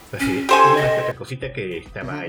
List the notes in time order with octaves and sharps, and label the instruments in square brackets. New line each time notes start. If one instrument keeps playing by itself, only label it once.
[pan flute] C#4
[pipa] G4 C5 G#5 [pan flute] A4
[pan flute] D#5